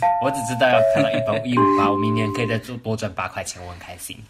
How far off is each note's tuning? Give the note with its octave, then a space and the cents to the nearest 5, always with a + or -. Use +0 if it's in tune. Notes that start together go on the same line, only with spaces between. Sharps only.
F5 +0 A5 +20
C#5 +0 E5 +0
D4 +0 G4 +5 C6 +0